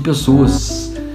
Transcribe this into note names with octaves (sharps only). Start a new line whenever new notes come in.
F#2 C#3 B3 C#4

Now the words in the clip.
pessoas